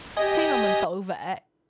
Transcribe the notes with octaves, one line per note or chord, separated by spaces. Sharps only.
G4 D#5 G#5